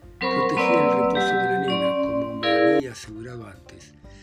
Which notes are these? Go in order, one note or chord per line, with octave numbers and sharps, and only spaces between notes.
F#3 C4 A#4 C5 B5 C#6
F#3 A#3 C4 B4 D5 E6
F#3 G4
C#4 D5 C6
E4 G#4 A#4 D5 F5